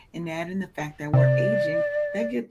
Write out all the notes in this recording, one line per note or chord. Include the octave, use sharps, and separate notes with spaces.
C3 D5